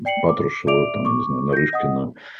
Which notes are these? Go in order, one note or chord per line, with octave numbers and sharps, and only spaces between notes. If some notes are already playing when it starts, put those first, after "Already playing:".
D5 G5 C7 C#7 F#7
D6
D5 E5 D6 D7 F7
C#6 D6
G6 A#6
D#5 F#5 D#6